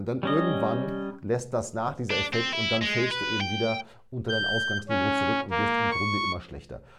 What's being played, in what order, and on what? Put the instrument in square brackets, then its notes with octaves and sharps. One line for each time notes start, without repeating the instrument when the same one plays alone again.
[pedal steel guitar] G3 C#4 D#5
[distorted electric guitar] D4
C4
E4
G#3
B4
G5
[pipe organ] G6
C#4
A#3
C#6